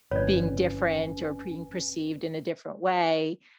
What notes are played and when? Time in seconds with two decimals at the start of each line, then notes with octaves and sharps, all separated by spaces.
0.11 G1 F2 A2 C#4 B4 C#5 D5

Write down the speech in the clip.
being different or being perceived in a different way